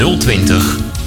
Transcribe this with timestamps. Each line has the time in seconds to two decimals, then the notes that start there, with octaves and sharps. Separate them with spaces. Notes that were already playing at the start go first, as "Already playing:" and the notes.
Already playing: A#2 A3 D4
0.37 A#2 A3 D4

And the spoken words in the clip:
020